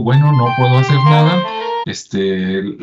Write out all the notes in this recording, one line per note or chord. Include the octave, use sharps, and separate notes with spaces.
A5
C6
G5
G4
C6
A#3
C5
A3
A#4